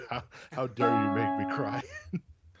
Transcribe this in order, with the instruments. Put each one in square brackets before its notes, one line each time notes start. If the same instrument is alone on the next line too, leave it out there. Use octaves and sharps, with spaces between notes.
[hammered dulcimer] C#4 E5 G#5